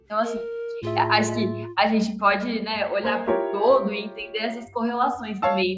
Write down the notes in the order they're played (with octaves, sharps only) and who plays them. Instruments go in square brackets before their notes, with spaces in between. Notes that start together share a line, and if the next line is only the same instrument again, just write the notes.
[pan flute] A#4
[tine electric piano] A2 G#4 E5 [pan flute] F4
[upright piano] A#3 C5 G#6
E4 F4 G4 A#4 C#5
C#5 F5 A5 E6